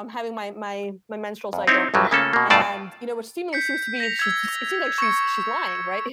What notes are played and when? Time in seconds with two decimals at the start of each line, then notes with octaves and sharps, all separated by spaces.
1.53 F2
1.67 C4 D#4 E4 C#5
1.94 A#1 G2 F#3 G3
2.11 C#3 A3 A#3 C#4 F4 A4
2.33 B2 A#3
2.50 G2 B2 A3 F4 D5 A5
3.53 G6 B6 C#7
4.00 A#6 F7
4.19 E6 G#6
4.98 C#6 G#6 C#7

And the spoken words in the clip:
I'm having my my my menstrual cycle, and you know which seemingly seems to be she's it seems like she's she's lying, right?